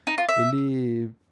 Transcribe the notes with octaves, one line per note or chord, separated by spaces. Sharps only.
D#4
F4
E5